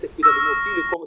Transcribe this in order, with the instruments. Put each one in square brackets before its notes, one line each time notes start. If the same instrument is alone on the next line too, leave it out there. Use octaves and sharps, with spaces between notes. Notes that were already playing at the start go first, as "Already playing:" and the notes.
[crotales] C#6 F6 A#6 [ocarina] E6